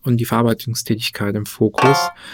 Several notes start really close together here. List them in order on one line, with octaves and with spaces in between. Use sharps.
F#3 F3 F4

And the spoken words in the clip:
und die Verarbeitungstätigkeit im Fokus.